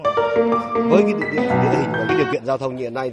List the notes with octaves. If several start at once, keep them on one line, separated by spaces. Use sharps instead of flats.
D5
A#4
A#3
D6
A#3
G#3
B6
B3
B1
E3
G6
F#4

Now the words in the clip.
không ạ? Với cái địa, địa, địa hình và cái điều kiện giao thông như hiện nay